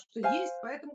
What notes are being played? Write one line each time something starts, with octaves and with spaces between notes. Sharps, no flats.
C5 F5 G#5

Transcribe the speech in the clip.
что есть, поэтому,